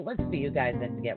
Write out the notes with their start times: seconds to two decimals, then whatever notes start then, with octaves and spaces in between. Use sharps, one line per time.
0.19 E2 B2 G3 D4
0.73 A2 C3 A#3